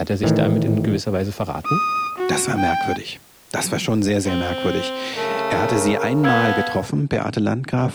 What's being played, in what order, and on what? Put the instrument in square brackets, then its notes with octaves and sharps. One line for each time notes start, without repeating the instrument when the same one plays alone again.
[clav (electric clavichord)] A2 D#3 E3
[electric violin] D#6
F#4
G5
[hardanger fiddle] C4 [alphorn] C5
[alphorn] C#3 [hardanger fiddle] A3 [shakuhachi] A#4
[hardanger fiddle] B3 A4 [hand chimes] F5 E6 G#6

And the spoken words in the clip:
Hat er sich damit in gewisser Weise verraten? Das war merkwürdig. Das war schon sehr, sehr merkwürdig. Er hatte sie einmal getroffen, Beate Landgraf.